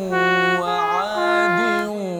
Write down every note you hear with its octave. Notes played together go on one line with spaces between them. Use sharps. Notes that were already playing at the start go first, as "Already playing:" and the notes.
F#4
G#4
F4